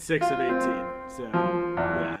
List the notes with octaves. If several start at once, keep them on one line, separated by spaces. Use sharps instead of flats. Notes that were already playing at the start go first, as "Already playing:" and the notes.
F4
C4
F3
E2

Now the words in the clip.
six of eighteen. So yeah,